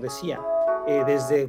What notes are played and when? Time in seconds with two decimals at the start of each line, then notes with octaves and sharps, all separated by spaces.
0.07 C#4 G#4
0.36 E4 G#4
0.67 A3 F#4
0.98 C#4 G#4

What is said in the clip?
decía, eh, desde